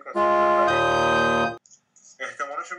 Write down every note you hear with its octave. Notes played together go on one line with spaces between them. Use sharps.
G#3 F4
D#2 A#2 D#6 G6